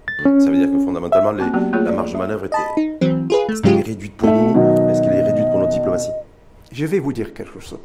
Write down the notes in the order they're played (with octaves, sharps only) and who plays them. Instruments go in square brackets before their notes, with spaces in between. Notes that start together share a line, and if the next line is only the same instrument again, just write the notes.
[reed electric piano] A6
C#4
E5
[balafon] A#3 C4 F#4
F#3 A#3 B3 C#4 F#4 G4
A3 A#3 F4 G#4 C#5
D5
E5
[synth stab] D#5 A5 B5
D#4
E3 F#3 C4
F4 G#4 B4
A3
G#2 C#3 F#3 G#3 F4 G4
[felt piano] A3 E5 [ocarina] D#4
[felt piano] B2 D#3 F#3 [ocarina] D#5